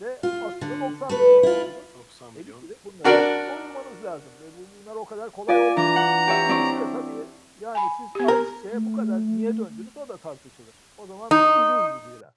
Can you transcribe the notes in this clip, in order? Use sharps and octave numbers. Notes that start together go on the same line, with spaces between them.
F4
D3
A3 B4
E4 F4
D4 F#4 A#4 D5
F4 D5 F5 G#5
E3 D4 A#5
F#5
G4 C#5 E5
C4 D4 E4 F#5 C#6
G#5 B5
B3 G4
A#4
A3
D#4